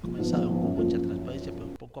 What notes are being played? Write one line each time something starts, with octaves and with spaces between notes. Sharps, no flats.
A#1
G#2 F3 B3
A#1
G#2 F3 B3
F#2
F3 A#3 F4